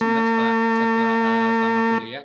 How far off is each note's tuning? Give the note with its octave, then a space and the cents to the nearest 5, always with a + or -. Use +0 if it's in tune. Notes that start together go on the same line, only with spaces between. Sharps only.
A#3 -45